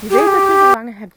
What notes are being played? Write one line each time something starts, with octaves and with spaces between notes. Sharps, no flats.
G4
G#4
G4